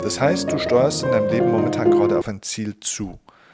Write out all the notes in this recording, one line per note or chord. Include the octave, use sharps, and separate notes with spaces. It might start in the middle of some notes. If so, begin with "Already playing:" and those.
Already playing: F2 C#5
C#3 G3 A#3
F2 D#5
D#5
D#3 A#3
G2 C5
D#3 G3
F4
G#2 D#4
F3 G#3 F4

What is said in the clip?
Das heißt, du steuerst in deinem Leben momentan gerade auf ein Ziel zu.